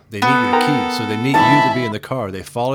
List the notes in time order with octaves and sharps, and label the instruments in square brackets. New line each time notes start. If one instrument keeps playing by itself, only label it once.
[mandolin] B3 [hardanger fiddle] A4
[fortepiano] A#4 G5 A#5
[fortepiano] G#1 E3 E5 [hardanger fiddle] E4 B5 [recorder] A5